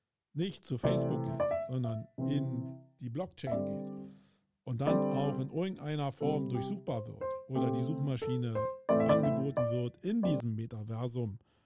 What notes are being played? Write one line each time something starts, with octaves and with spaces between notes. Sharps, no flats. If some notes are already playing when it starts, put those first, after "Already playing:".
C3 E3 A3 C4 D5
D5
E5
E5
C3 E3 C4
E5
D3 G3 C4 D5
D3 G3 C4 D5
C3 G3 C4 A4
G4
C5
C5
C3 A3 C4 G4
A4
C5
A2 E3 A3 C4 D5
E5
D5
E5
D5
D3 G3 C4 D5